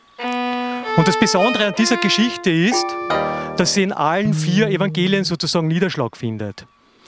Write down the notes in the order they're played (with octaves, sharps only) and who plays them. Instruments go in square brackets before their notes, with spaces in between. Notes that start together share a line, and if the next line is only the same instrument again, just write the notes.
[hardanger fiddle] B3
A4
D#5
F4
[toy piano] F4 G#4 G5 [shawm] D5
[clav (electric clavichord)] D#2 G3 [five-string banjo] B4 D#5 F5
[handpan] D#3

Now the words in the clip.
Und das Besondere an dieser Geschichte ist, dass sie in allen vier Evangelien sozusagen Niederschlag findet.